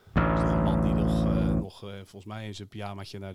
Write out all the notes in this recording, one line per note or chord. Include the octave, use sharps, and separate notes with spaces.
A1 D2